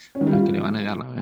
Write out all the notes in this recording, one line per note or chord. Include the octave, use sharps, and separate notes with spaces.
C#4
D#3
G3
F4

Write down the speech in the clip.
a las que le van a dar,